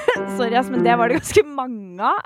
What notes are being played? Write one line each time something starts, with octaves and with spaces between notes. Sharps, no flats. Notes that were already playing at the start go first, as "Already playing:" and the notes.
G3
F3